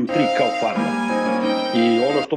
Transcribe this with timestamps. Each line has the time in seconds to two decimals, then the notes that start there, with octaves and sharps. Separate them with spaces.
0.09 C4 D#4 F5
0.76 G3 A#3 G#5
1.09 C4 D#4
1.26 A#3 C#4
1.43 C4 D#4 G5
1.76 F5
2.10 D#4